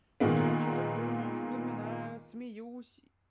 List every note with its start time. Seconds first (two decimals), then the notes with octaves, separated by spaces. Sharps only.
0.20 A#2 D#3 G#3 A#3 B3